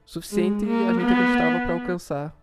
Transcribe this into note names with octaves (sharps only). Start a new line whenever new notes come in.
G#3
A#3
B3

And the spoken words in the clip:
Suficiente a gente acreditava para alcançar